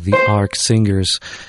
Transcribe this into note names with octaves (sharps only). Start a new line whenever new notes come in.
C5